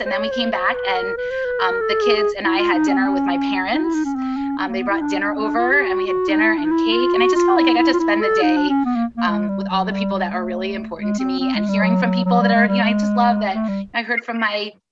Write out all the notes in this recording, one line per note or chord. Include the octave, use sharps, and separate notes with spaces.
C5
C#5
C5
C5
B4
A#4
B4
C5
B4
A#4
A4
G#4
G#4
E4
F4
D#4
C#4
C4
C#4
D#4
E4
D#4
C#4
C4
C#4
D4
A#3
B3
E4
D4
D4
C#4
D4
F4
G4
F#4
F#4
D#4
E4
D4
D#4
E4
F4
F#4
F4
E4
E4
F4
E4
A4
D#4
D4
C#4
B3
A#3
A#3
G#3
G3
F#3
G3
G3
A3
G#3
C4
C4
G#3
G3
F#3
F#3
F#3
G3
G#3
G3
G#3
A3
G3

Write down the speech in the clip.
And then we came back and um, the kids and I had dinner with my parents. Um, they brought dinner over and we had dinner and cake. And I just felt like I got to spend the day um, with all the people that are really important to me and hearing from people that are, you know, I just love that I heard from my